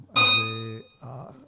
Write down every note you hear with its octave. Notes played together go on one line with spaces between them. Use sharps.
D#6